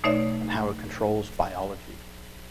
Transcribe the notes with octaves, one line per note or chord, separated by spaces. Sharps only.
B2 A3 D#4 C#5 D5 E5